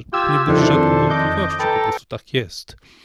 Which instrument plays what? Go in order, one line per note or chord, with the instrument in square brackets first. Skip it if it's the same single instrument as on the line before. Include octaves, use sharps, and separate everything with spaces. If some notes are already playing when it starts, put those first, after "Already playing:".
[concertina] F4 G4 [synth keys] G5 E6 G#6
[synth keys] F2 D#3 E4 [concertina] D4 A4 C5
[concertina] D#5 [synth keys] D6 G6
[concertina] A4 G5 A5 [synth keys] B4 A#5